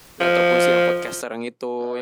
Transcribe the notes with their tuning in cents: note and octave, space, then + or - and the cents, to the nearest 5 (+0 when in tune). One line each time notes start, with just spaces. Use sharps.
F3 +0